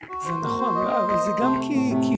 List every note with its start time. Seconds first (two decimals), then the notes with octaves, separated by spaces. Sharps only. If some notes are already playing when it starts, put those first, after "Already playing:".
0.09 F#4
0.25 C5
0.42 A#3 F#4
0.59 C5
0.75 D#5
0.92 C5
1.08 D#5
1.25 C5
1.41 C3 A3
1.58 A3
1.75 A2 A3
1.91 C3 A3